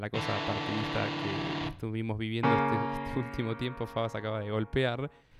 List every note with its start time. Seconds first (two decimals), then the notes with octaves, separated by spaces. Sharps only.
0.15 D3 E3
2.43 C#3 A#3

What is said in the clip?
la cosa partidista que estuvimos viviendo este, este último tiempo. Faba se acaba de golpear.